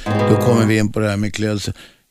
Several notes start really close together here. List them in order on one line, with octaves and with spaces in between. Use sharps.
G#2 C4 G#3 B2